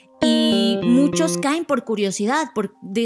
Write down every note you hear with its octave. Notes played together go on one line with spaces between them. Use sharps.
D#4
G3
F3
F3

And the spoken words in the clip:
Y muchos caen por curiosidad, por,